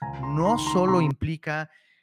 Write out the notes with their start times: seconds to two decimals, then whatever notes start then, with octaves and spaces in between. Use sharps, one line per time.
0.02 C#2 G#5 A#5
0.23 A#5 C6
0.40 B5
0.45 D#3 A#5 C6
0.66 A#5 C6
0.88 C3 A#5 C6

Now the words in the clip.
no solo implica